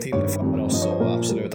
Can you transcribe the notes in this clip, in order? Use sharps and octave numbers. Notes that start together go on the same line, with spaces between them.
G2 D#3 G3 C#5
F2 D#3 G3
G2 F3 D#5
C#5
C5
A#2 F3 A#4
G3 A#4